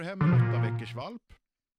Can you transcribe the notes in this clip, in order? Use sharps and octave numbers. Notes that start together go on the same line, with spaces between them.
D3
F3
B2
A#2